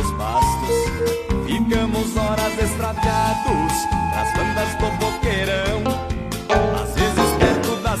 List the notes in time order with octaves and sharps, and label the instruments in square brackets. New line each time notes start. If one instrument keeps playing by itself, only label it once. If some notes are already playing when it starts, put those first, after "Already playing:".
[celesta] C6
A#5
A#4
C7
A#4
[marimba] A3 A#3
[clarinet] G#5 [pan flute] A5
[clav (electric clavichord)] C4
G#3 A3 D5 F#5 G5
F#4
D#2 F3 A#3 G#4 C5
F#2 B2 D3 F3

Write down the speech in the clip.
os pastos. Ficamos horas extraviados pras bandas do boqueirão. Às vezes perto das